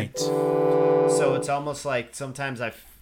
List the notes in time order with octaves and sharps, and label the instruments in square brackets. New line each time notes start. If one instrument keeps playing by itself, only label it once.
[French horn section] D3 E3 G4 B4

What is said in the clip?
Right. So it's almost like sometimes I